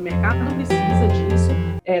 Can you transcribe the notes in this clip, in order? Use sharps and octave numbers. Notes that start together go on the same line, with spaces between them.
F2
C3
F2
E3 G4
F2
C3
F2
E3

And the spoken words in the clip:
o mercado precisa disso, é,